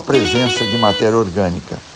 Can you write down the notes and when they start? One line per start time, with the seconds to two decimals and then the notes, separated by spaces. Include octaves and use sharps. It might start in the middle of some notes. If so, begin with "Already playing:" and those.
0.14 D#4
0.25 F#4
0.35 A#4
0.46 F#4
0.57 B4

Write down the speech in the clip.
presença de matéria orgânica.